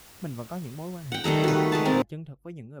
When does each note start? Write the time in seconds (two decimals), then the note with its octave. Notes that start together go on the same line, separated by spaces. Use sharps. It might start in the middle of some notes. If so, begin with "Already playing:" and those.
1.12 F#5 G5
1.24 D#3 G3 A3 A#5
1.44 F#4 B4
1.72 G#3 B4 A5
1.85 C4 A#4